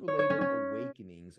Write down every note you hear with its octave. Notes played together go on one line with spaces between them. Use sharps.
C#5
C#5
C#4
C#4